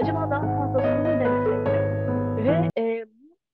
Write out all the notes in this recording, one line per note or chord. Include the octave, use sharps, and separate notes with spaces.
G#1 G#5
G#1 F#5
C#5
B3 D#5
D#5
B3 B4
A4
G#1 C#5
B3
E3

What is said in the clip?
Acaba daha fazlasını mı deneseydim? Ve e,